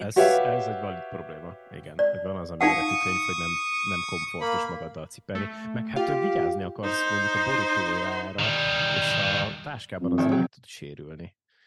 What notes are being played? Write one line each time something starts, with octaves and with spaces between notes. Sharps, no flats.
F#4 G4 B4 C#5 E5 F5
D5
D#4 F5 F#5 C#6 D#6
A#3 B5
A3
F4 G4 F5
D#4 C5
D#3 G3
F2
D#3 D#4 E4
F#3 G4